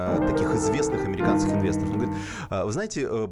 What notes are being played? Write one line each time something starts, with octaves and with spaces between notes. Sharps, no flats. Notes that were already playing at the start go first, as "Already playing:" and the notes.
C2 C3 D#3 D5
C5
A#4
A4
A4
G4
G2 D#3 F4
D#4